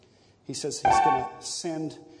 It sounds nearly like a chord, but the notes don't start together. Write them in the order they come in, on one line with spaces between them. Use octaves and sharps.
G5 F#5 A5 C#6